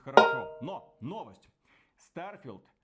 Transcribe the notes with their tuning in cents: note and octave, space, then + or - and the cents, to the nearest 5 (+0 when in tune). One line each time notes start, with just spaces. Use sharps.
A#4 +0 D#5 +10